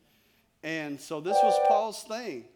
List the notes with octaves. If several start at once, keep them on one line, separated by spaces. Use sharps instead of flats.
B4 C5 D5 F#5 G5